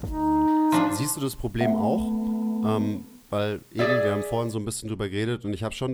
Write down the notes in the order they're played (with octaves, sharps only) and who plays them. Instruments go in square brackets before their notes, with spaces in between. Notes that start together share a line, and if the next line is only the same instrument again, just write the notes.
[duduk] D#4
[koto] F3 D4
[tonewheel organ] A3 B3
[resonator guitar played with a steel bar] G#4 D5 E5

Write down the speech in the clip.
Siehst du das Problem auch? Ähm, weil eben, wir haben vorhin so ein bisschen drüber geredet und ich habe schon